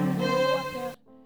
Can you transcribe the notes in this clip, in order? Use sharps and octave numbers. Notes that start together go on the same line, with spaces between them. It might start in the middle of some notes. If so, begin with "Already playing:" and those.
Already playing: D3 F#3 C4
C5